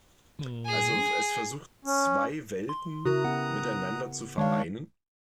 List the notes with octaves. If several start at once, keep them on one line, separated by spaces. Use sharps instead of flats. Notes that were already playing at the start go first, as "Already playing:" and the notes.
G#4 G#5
C#4
C6
C#3 E4 F#4 A#4 A#5 D#6 F#6
B3 G4 F#5
G2 D#3 G#3 D4 C#5 F5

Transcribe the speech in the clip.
Mhm. Also es versucht zwei Welten miteinander zu vereinen.